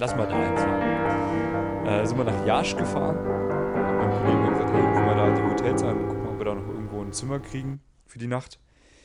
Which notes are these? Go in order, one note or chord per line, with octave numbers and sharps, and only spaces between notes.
G2
E3 A#3
G2
E3 A#3
G2
E3 A#3
G2
E3 A#3
G1
G2 G3 B3 G4
G1
G2 G3 B3 G4
G1
G2 G3 B3 G4
G1
G2 G3 B3 G4
G#2
E3 G#3 C#4 G4
G#2
E3 G#3 C#4 G4
G#2
E3 G#3 C#4 G4
G#2
E3 G#3 C#4 G4